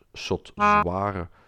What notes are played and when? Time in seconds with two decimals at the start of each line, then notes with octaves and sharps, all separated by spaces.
0.60 G#3